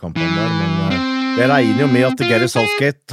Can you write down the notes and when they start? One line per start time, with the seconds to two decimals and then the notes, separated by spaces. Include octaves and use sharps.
0.16 E3
0.90 C4
2.22 F4
2.56 G#4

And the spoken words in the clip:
kampene der, men uh, jeg regner jo med at Gary Southgate